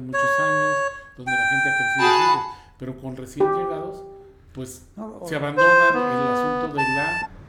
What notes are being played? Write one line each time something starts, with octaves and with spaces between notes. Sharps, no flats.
C#5
G5
F#4 G#4 A5 B5
G4
C5
B3
A5